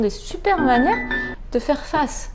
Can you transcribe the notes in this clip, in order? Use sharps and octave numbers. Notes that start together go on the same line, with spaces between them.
B1 B2 G6
A6
B6
A6